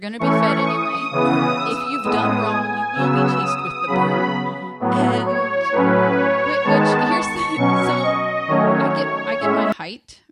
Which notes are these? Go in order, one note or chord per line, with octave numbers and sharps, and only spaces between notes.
E3 A3 C#4 C#6
D#6
C#3 E3 B3
E6
A2 G#3 B3 D#6
G#5
C#3 F#3 B3 E6
D#6
C#3 F#3 B3 B5
A2 F#3 B3
C#5
A2 F#3 C#4 B4
C#5
D#3 G#3 B3 A5
C#6
B2 F#3 C#4
D#5
D#3 F#3 A3 C#4 C#5
A2 G#3 C#4 E5